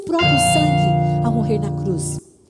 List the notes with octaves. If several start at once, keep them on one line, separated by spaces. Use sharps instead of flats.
F2 A#2 D3 F5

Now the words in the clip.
próprio sangue ao morrer na cruz.